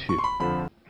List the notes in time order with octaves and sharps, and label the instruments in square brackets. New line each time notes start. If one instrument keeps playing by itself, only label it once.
[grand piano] C#6
C6
B5
F2 D3 F3 B5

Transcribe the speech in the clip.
to.